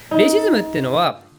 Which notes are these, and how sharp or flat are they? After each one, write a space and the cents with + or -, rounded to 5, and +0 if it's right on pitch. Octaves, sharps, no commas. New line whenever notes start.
D#4 +25